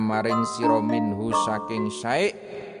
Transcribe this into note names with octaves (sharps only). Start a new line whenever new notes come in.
G4
D#5 F#5 C6 D#6 E6
D4 D#5 A#5
D#5 F5
A4 C5 D#5 A#5 C#6 D6
F#4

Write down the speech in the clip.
maring sira minhu saking syai'